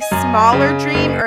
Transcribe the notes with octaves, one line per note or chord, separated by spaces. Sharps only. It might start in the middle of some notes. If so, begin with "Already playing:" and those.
Already playing: D#5 G#5
F#2
C#3
F#1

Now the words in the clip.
smaller dream or